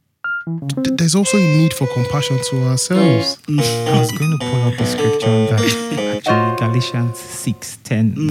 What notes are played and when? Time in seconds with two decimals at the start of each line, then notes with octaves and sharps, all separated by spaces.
0.24 F6
0.47 E3
0.62 C#3
0.77 C4
1.24 C5
1.80 B4
2.94 E3 C#4 F4
3.58 A#2
3.86 D#3
4.09 B5
4.22 D#6
4.41 B2
4.78 B1
4.98 D3
5.22 A2
5.58 A#3
5.98 G#2
6.26 F4 F#4 C5 C#5 D#5 F#5